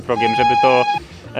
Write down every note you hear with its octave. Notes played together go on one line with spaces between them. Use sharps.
G#5